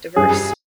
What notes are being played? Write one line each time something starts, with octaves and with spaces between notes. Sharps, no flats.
G2 G#4